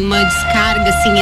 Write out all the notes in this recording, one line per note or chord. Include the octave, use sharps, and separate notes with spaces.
F5
F5